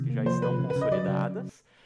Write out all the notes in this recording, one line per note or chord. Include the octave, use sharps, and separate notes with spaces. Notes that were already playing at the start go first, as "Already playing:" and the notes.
Already playing: C3 D#3
A#3
F3 C5
F3 B4
C#3
B4
C#3
D#5
F#3 D5
C#3